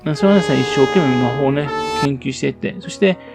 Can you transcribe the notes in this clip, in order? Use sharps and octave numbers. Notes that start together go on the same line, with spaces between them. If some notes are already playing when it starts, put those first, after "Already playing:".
D#2 D3 G#4
A4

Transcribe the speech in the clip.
それはですね、一生懸命魔法をね、研究していって、そして